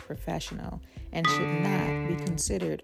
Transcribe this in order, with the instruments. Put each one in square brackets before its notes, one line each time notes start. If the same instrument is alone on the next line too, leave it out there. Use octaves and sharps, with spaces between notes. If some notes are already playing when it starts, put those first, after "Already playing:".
[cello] D3 [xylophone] D#6 B6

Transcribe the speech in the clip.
professional and should not be considered